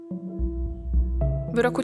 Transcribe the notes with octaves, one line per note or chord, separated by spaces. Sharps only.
F#3
B1
B1
B1
C#3 E5
E3